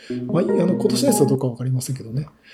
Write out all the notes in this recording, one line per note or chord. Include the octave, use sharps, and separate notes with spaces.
B2
G#3
G#3 A#4 A#5
B2
B2
G#3 G#4 G#5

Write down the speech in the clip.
ろ。まあ、あの、今年のやつはどうかわかりませんけどね。